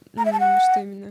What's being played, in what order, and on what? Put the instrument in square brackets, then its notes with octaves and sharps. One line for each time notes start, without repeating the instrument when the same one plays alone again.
[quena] A#5
E5
A5
F#5